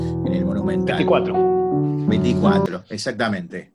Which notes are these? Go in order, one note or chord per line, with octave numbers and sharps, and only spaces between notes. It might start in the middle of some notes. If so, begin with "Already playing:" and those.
Already playing: E2 B2
C4
F#3
F#3
F#4
D3
F#2
G3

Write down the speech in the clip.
en el Monumental. 24. 24, exactamente.